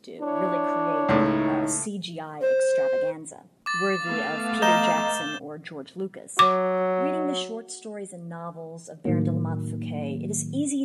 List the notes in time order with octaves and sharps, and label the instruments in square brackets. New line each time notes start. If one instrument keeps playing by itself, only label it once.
[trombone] D4 [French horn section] E4 C#5
[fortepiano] C#2 A2 [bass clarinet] D#4
[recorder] C5
[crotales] D6 A6
[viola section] A3 B3 F5
[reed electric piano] D#5 A#5 [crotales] G6 E7 G7
[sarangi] F#3 [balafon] D6
[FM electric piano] A2 D#3 F#3 A#3